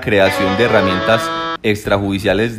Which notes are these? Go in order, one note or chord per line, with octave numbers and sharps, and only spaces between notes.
B3 D4
C#4
B3
B3
A3
C#4
E3
E3
E3